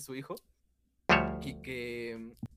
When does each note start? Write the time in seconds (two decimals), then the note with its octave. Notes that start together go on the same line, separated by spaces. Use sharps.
1.09 D2 F3 G3 A3 C5 C#5